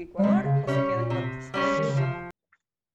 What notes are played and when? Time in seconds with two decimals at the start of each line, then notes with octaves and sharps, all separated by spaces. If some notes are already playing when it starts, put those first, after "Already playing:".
0.19 G3
0.24 C3 G#3
0.45 C#3
0.67 C3 G3 C#4 G4 C#5
0.88 A#2
1.10 C3
1.54 G3 C#4 G4 C#5
1.77 D#3
1.87 C#3
1.97 C3 F3